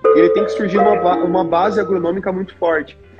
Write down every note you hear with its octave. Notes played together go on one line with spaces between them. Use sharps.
F#4 A4 C5
C#5 D#5
F#4 G#4 A#4 C#5 F5
D4 E4
A#4